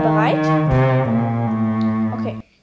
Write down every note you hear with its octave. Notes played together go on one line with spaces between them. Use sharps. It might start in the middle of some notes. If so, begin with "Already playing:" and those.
Already playing: D#3
D#3
C3
A#2
A2